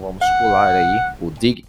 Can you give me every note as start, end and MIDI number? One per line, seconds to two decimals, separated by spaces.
0.22 1.08 78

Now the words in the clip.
vamos pular aí o dig